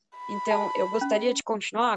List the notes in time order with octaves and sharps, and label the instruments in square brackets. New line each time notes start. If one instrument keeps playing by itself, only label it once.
[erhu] B5
[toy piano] A5
C#4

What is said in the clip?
Então, eu gostaria de continuar?